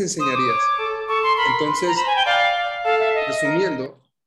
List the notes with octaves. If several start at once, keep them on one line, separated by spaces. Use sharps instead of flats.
C5 D#6
D6
C#5
A4
A4 C#6
C6
A#4 B5
B4 C6
A#5
C5 B5
G#5
G5
D5 F5
D5
A4 F5
E5
D#5
A#4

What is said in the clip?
enseñarías? Entonces, resumiendo,